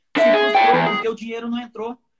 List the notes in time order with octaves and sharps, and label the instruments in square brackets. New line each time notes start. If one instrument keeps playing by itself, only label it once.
[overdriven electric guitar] D3 E5
G#4
A4 G5
E2
G#4